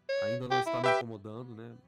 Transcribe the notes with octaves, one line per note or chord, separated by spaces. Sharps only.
C#5
G4
E4
G4 B4 E5 G5